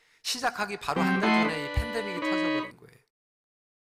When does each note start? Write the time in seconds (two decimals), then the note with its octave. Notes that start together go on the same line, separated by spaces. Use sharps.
0.96 F#3 C4 G4
1.23 A3 E4 A4 D#5 F#5 C6
1.45 D4 B4
2.22 D#4 C#5 B5